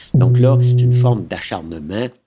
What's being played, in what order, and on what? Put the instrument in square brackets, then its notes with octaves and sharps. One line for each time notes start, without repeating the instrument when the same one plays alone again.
[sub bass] B2